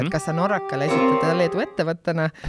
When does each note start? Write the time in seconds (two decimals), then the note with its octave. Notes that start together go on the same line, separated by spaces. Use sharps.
0.10 G4
0.88 C4 F4 A#4 C#5
1.41 G#4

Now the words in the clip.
et mhm. kas sa Norrakale esitled teda Leedu ettevõttena